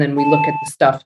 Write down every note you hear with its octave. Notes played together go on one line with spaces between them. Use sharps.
A5